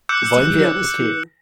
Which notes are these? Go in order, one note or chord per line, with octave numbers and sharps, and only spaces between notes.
D6 E6 F#6 G6 C#7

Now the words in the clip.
Ist wollen wir- Widerrisshöhe.